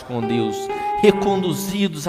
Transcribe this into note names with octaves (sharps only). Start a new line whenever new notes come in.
G4
G#4
G3